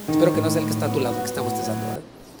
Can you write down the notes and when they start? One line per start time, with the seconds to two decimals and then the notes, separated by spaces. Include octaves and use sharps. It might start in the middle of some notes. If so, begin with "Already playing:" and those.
Already playing: G#3
0.08 D#3 D#4
0.34 A2
0.59 F#3
0.85 B3
1.11 F#4
1.36 A2
1.62 F#3